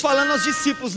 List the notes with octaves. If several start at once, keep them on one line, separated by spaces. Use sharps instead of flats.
D#4